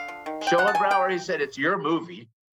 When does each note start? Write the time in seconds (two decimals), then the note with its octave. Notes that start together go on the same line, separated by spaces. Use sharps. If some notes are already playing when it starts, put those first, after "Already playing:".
Already playing: D3 F5
0.08 F3
0.26 D#3
0.41 G#3
0.47 G5
0.58 C#3 F#5
0.67 A5
0.75 F#3 G#5
0.91 C3 G5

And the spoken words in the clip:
Schoenbrower? He said it's your movie